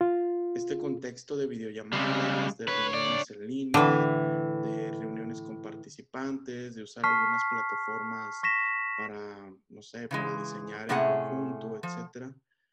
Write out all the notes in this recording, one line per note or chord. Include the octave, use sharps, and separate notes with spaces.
F4
C#3 G3 G#3
D3 B4 C#5
D5
A2 D3 E3
A5 C#6 F6 B6 C7
C#6 A#6 B6 E7
C#3 E3 G#3
A2 C3 A3 C#4 G#4 F#5
F3